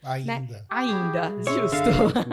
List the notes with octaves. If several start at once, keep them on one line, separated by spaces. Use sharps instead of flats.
G4
E4 F#4 G#4
G#3 C#5 E5
D3 F5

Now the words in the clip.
Ainda. Ainda, justo.